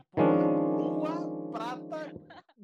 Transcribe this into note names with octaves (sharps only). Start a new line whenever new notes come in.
D#3 F3 G#3 C#4 D4